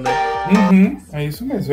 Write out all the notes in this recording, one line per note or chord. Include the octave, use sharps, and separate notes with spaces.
G4 A#4 D5 G5
A4 C5 D#5